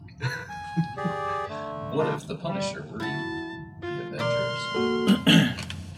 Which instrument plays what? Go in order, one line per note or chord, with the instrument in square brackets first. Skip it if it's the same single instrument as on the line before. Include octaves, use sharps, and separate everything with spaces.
[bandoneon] B4
G#5
G4 G#4 D5
D3 A3
G3 D4 D#4 F4
[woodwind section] G3
[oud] E4 F#4 [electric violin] A5
[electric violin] F4
[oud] B2 A#4 D5 [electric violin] C6 F6
[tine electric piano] A#3 F#4 A4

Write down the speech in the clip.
what if the Punisher were in the Avengers? I